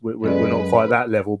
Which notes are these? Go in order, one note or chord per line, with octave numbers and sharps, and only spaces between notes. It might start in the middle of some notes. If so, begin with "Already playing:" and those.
F#2 G#3 C#4 A4 B4 D5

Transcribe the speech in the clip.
We're, we're not quite that level.